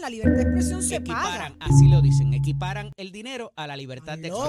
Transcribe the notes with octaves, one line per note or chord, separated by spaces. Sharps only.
E2 B3 D4
A1 C#3